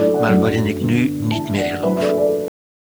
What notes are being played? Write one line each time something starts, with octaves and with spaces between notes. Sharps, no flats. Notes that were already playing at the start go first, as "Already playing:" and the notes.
Already playing: A2 F#3 D4 A4 D5
D5 F#5
F#2 F#3 A3 D4
D3 B3 D4
A2 E3 D4 E5 A5
D5 F#5
A2 F#3 D4 B4 E5
E5
A4 D5
A4 D5